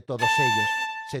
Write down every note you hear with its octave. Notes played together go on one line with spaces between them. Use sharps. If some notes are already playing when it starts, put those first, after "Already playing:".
A5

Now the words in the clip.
todos ellos. Se